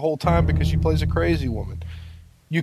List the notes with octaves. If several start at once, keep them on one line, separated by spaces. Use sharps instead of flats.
E1 A#1 E2 D#3